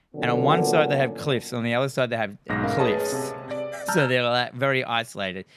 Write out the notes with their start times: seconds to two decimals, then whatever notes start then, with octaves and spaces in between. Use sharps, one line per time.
0.15 A#2 D3 F#3 B3 C#4 D4
2.49 B1 G#2 A#6
2.63 A3 C#4 A#4 F5
2.80 G#4 B4 C#5 D#5 A5
3.12 C3
3.51 D5
3.88 A5 A#5 E6 F6 G6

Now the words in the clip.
and on one side they have cliffs, on the other side they have cliffs. so they're like very isolated.